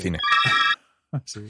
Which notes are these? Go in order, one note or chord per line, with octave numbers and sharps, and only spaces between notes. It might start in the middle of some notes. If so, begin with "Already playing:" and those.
D6 E6 G#6 A#6